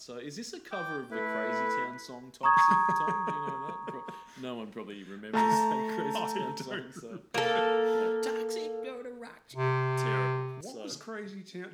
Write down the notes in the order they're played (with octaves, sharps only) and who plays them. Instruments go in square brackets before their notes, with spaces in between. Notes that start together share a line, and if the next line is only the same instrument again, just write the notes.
[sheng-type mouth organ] G5 D6
[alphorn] A3 [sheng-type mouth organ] E4 B4
[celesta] A#5 C#6 D#6 G#6
[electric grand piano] A3 A5 A#5
[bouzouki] A#3 A4
[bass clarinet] C3